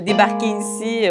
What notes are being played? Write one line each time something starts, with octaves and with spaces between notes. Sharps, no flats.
G#3 A#3 D5 B5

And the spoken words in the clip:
débarquez ici